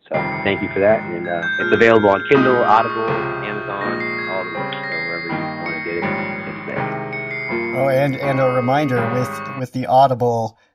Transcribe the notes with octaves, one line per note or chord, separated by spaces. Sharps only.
G1 F2 C3 D#3 G3 C7
C#7
C7
A#1 G#2 D#3 C7
G#6
G6
A#2 F3 G#3 F6
C2 A#2 G#3 D#4 D#6
D#6
C#6
C#6
C#2 C3 F3 G#3 D#6
D#6
C#6
G#6
A#1 A#2 G#3 D#4 A#6
C7
G#6
C#3 G3 C4
A#6
C7
G2 D#3 A#3 D#4 G4
C#7
A#1 G#2 D#3 G3 C#4
C7
C2 C3 D#3 G#3
C#7
C7
G2 F3 A#3 F4
C#2 C#3 G#3 D#4 G4 C#6
D#6
G#1 G#2 G3 C#4 G#4
C#6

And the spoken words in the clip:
So thank you for that. And uh, it's available on Kindle, Audible, Amazon, all the works. So wherever you want to get it, it is it is there. Oh, and and a reminder with with the Audible